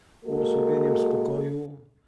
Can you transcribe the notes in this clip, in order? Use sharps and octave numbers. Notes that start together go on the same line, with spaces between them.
G#3 A#3 F#4 A4 A#4